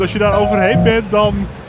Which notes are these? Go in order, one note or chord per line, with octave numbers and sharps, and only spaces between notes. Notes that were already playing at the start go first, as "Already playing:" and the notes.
Already playing: A2 F#3
D#5 F#5
A2 F3